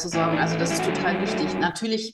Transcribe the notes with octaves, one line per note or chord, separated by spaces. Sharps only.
A2 E3 E4
D4
A3
C#4
E4
F#4
G2 D3 F#3 A3
G3
A3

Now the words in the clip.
zu sorgen. Also das ist total wichtig. Natürlich